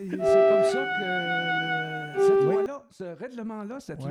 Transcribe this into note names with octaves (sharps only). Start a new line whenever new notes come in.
G4 E5
F#5
G4